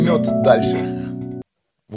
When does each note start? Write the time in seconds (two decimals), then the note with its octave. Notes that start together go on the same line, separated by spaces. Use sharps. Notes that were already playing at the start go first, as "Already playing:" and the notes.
Already playing: B2 F#3 A3
0.09 D5
0.27 E5
0.44 F#5
0.62 B2 F#3 C#4